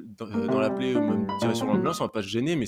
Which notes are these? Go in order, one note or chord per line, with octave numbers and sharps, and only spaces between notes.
A#3
C3
G3
D4
G2
B5
A#2
C4
F#3
D#6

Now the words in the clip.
dans, dans la plaie ou même tirer sur l'ambulance, on va pas se gêner, mais